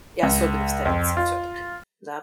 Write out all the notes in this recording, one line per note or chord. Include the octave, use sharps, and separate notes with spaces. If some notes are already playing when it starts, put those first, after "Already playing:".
C#2
F2
F4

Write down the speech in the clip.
и особенно в столице все-таки, да,